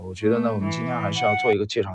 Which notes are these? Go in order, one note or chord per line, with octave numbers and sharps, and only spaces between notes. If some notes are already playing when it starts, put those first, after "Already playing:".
A3
E3
F#5